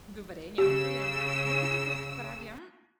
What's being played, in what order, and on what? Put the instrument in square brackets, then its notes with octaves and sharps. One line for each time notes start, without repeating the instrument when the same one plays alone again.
[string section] C#3 E6 [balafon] G4